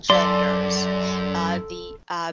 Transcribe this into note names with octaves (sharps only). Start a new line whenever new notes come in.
F#2 A4 D5 C6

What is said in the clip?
genders. Uh, the uh,